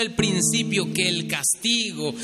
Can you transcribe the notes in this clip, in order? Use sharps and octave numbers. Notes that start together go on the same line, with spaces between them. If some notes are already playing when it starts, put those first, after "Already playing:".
D#3 A3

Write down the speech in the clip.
el principio que el castigo